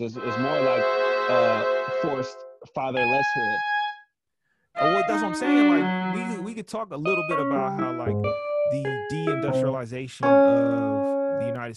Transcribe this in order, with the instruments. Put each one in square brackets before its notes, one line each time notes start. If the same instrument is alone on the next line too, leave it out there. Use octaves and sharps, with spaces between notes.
[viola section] F#4 G#4 C5 E5
[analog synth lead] G#5
[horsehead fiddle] D#5 F5
D#4
D4 F#4
F#3
[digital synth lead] D#5
C#4
G3
E4
G#2
D5
G#4
E4
C3
[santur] C#4